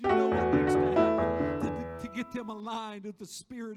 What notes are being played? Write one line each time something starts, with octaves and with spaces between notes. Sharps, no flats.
G4
A3 F#4
E2
F#4
D3
F#4
E2
A3 E4
E2
D3
E2